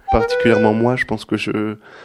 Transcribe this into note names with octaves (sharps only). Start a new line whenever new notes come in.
G5
A#4
B4